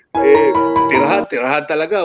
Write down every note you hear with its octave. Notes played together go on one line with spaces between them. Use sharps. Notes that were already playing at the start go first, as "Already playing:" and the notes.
E4 A#4 C#5 G#5
A#5
E4 A#4 C#5 B5
B5
A#3 D#4 A#4 A#5